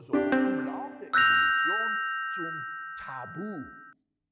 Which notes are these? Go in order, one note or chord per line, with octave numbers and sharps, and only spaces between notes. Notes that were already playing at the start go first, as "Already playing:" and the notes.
D4 G4
C4
E6 F#6 G6 A#6 F7